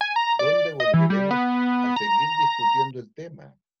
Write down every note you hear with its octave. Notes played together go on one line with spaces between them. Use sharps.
G#5
A#5
D5
D#5
E3
G3
B3
A#5